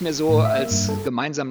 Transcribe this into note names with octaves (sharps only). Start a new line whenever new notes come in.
A2
E5
A#3
G2
A4